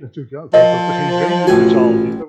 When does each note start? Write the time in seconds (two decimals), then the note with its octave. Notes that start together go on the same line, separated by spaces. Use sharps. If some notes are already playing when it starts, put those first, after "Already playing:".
0.54 F3 A#4 D#5
1.47 A1 F4 F#4 G#5